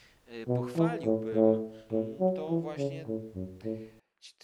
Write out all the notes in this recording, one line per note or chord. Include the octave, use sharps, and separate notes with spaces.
B2
E3
A2
A2
A2
F#3
E3
C#3
A2
F#2
A2